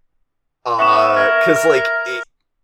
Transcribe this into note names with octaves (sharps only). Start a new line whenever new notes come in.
B3 E5 C#6 E7
A#4 E5 G#6
A#4